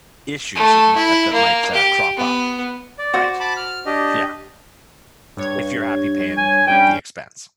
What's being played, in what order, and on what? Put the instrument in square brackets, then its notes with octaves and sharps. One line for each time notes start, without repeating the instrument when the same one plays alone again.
[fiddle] A3
E4
A#3
G4
B3
[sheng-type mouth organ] D5
[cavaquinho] F#4 C5
[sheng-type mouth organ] A5 B5 D6
F6
D4 G4 D#5
[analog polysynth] G2 C#5 G#6
[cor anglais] G#5
[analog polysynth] G2 G3 C#4 [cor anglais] G5